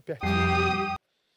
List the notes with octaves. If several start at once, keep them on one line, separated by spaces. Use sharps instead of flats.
F2 G3 G4 D#6 C7